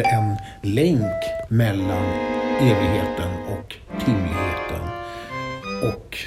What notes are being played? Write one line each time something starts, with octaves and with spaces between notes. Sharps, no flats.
G5
E5
A#3 B3 D#4 G#4 C5
F3 G3 A3 D4 E4 C5
D#4 F4 F#4 G#4 C5 D5
F4 D5
C3 C5 C6
G3 B4 D#6